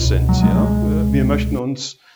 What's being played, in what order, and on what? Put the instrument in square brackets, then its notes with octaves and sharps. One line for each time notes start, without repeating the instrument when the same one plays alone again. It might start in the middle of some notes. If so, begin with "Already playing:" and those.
Already playing: [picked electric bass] C#2 B2
F#3
G#3
G#3